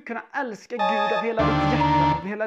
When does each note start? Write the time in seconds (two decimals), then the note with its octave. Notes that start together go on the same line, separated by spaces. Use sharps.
0.79 C#5 D#5 G#5 A5
1.39 D#2 D3 C4 D4 F4 G4
1.80 A#5